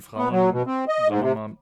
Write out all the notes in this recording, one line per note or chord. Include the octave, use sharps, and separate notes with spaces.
B3
F#3
B2
C4
D#5
G#2
C3